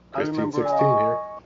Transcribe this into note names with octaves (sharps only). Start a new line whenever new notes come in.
G#5
D#5
C#6